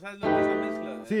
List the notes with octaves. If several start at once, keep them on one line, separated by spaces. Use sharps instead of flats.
A3 D#4 G4 B4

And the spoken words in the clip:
sabes lo que es la mezcla? Sí,